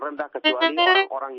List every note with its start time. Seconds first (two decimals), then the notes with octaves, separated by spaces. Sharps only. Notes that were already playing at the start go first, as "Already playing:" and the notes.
0.45 D#4
0.61 E4
0.78 F4
0.86 F#4
0.95 G4